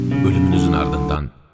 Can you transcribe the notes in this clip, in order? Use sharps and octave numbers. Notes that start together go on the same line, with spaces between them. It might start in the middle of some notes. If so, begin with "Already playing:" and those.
Already playing: B2 F#3 B3 D4 G4
C#3
C#3
D3 F#3 C#4 E4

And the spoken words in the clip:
ölümünüzün ardından